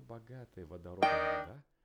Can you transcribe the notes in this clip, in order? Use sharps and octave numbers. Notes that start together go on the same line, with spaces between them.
D#3 D4 D#5 G5